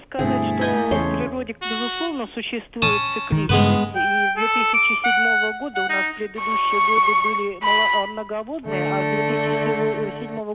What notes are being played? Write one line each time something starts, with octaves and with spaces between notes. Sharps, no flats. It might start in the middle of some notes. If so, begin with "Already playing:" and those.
G2 B2 D3 A3 C4 E4 G#4
D#5 G#5 G6 G#6
E2 C#3 A4 C#5 C6
F#4
C#4 A5 D#6
D#3
G2 C#3 G#3 B3 B4
G5
A4
D6
F#5
F#5
D#4
C#6
B5
D3 A3